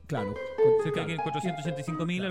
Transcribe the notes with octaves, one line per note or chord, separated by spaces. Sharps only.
B4
C5
A4
G#4
A#4
G#5
F5
C5
D#4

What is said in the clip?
Claro. Cerca claro. de 485 mil, Claro.